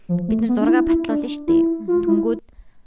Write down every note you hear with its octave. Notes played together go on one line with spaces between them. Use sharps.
F3
A3
B3
D4
E4
E4
D4
E4
F4
E4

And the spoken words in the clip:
бид нар зураг батлуулна шүү дээ. Түнгүүд